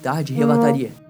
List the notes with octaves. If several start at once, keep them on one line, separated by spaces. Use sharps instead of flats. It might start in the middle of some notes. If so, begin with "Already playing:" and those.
A#3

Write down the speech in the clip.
tarde relataria.